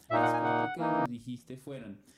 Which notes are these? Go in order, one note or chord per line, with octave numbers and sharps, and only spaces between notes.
A#2 A#3 D#4 E5
F#5
G#5
F#5
E3 A#3 D#4